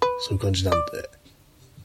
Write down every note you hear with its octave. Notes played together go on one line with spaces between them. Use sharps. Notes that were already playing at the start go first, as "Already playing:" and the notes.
B4
D5